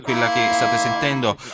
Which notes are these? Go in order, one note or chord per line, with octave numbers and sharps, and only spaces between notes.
A#3 E4 F4